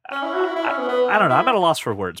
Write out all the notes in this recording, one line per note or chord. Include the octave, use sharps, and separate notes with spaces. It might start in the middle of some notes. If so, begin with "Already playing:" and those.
C#4
E4
F#4
E4
E4
C#4
B3
B3
E4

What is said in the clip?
I, I, don't know. I'm at a loss for words.